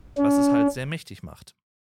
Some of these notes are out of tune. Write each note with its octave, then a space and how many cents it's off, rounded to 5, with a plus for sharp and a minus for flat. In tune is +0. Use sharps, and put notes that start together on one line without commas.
C#4 +40